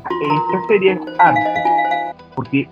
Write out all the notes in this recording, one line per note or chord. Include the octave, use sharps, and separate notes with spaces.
F4 C6
C6
A#4 A#5
F4
A#4
D#4
C5
F5
D#4 G#5
F5
C5 D#5
F5
F4 G#5
F5
C5
F5